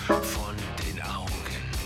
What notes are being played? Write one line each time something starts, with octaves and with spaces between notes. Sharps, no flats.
G#3 E4 C#5 D5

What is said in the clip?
von den Augen.